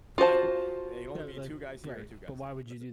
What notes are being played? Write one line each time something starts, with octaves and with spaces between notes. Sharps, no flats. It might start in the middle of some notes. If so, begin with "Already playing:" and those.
F4 F#4 C5 A5